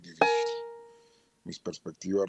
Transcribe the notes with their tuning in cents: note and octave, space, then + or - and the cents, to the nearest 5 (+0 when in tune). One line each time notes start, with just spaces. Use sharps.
A#4 +0 G#5 +20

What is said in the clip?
difícil. Mis perspectivas